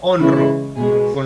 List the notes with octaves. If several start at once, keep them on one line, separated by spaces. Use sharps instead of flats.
C#3 E3 G#3 E4
B2 G#3 G#4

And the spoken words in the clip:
honro con